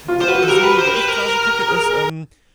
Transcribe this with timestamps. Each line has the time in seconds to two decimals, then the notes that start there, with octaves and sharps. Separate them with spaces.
0.08 F4
0.21 C5
0.28 F#4 B4
0.42 A4
0.48 G4 A#4
0.63 B4
0.78 C5
0.88 A#4
0.94 B4
1.08 A#4
1.68 G#4